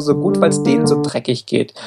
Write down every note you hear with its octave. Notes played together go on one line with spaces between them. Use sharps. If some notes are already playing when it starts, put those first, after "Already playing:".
D3
G3
D3
A#3
D3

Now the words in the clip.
so gut, weil es denen so dreckig geht.